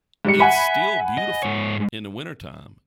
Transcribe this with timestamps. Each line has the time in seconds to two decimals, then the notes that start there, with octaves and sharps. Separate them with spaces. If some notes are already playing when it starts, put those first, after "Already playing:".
0.25 G#2 G3 C#7
0.40 E5 F#5 G#5 B5
1.18 D#5
1.43 G#2 C#5